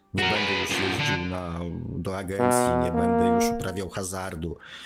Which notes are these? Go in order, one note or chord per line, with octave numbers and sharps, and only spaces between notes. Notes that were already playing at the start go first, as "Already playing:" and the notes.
F#4 A#4
G#4 B4
F#2 F3
D3
B2
A#3